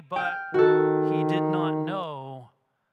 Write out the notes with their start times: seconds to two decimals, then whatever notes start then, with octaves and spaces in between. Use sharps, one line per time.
0.16 G5 F6
0.54 D#3 F#4 A4